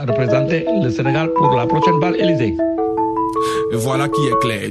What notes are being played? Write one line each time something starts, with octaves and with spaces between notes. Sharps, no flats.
G#4 E5
E4 D#5
B4
E4 E5
E4
E4 G#5
B4
B5
B4 A5
E4
A5
A4 B5
E4
E4 D#5
E4
E4 E5
A4 F#5
E4 A5
E4 B5
A4 C#6
A4
C#5
E4
A4 C#6
C#5 C#6